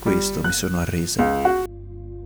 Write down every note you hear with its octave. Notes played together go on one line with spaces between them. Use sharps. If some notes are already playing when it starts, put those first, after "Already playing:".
G3
F#6
C#2
F#4